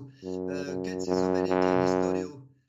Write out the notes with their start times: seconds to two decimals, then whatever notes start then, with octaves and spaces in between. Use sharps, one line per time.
0.23 F#2
0.65 F#2
1.07 F#2
1.48 F#2